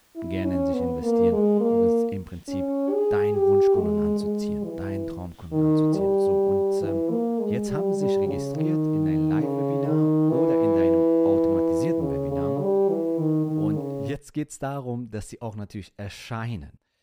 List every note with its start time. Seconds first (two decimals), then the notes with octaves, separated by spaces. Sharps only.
0.16 E4
0.45 C#4
0.73 B3
1.03 A#3
1.32 G#3
1.61 A#3
2.48 C#4
2.91 G#4
3.35 G4
3.78 G#3
4.21 G#3
4.65 E3
5.52 D#3
5.95 G3
6.82 E3
7.10 A#3
7.40 G#3
7.68 G3
7.97 G3
8.27 C#3
8.55 D#3
9.42 C#3
9.86 D#3
10.29 E3
12.02 C#3
12.32 C#3
12.60 G3
12.89 E3
13.19 D#3
13.46 D#3
13.76 C#3